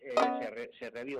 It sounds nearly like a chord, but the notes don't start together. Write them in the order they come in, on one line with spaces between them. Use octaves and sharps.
D#5 C#4 B3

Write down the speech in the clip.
eh, se, se revive